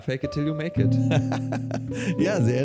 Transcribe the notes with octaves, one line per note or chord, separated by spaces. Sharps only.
D5
A#2 D#3 C4 C#4
C#4 B4
G3 C#4 D#4 G#4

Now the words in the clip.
fake it till you make it. Ja, sehr